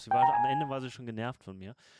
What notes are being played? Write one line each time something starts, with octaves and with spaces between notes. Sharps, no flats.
G5
A#5
G#5